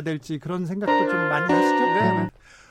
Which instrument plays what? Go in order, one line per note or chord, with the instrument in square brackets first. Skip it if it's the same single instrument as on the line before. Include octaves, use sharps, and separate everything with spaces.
[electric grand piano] D4 [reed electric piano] A#4 C5 [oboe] A#5
[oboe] F4
[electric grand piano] D4 C5 [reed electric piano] F#4 B4 [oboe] A#5
[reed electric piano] A2 F#3